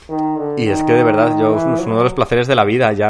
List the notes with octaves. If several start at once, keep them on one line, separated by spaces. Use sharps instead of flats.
D#3
D3
D#3
E3
F#3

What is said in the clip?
Y es que de verdad, yo es uno de los placeres de la vida, ya